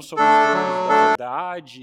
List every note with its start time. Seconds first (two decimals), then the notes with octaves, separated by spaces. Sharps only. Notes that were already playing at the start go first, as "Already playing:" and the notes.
0.17 A3 D4 A4
0.53 F#3
0.89 A3 D4 A4